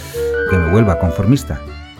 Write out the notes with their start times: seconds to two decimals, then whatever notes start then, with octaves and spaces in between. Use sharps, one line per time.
0.13 A#4
0.34 F#6 G6
0.48 G#4 C6 D7
0.67 E5
0.86 B4
1.00 D5